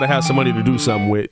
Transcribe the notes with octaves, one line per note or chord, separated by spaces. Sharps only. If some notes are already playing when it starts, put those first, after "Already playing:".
Already playing: G#5
E3
D3 G5
F3
F3
D3
A3 F#5